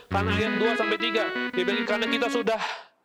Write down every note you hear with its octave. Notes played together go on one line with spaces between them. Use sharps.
F#2
G#3
B3
G#4
E4
E4
F#4
B3
B3
A#3
A#3
C#4
C#4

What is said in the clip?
Karena ayat 2 sampai 3 dia bilang karena kita sudah